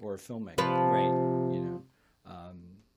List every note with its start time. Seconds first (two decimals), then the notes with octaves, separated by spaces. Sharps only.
0.58 C3 F3 B4